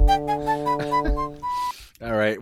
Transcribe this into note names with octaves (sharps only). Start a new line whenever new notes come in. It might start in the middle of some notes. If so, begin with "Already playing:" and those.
Already playing: D3
G5
G#5
A5
B5
B5
C6
B5